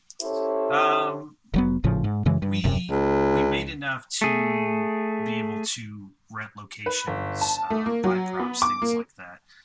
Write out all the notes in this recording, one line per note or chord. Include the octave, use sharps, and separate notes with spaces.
C#4 E4 G4 A4 C5 C#5
F1 F#3 B3
G#1 A2 C#3 F3
G#2
F#2 C#3 E3 G#3
G2
D#1 F#2 C3
C#2
A3 G#4
B4
G1
A5
A3
A#3
F#3
B3
D6
A#3